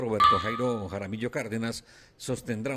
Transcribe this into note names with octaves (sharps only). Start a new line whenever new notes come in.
D6 D#6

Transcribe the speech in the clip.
Roberto Jairo Jaramillo Cárdenas, sostendrá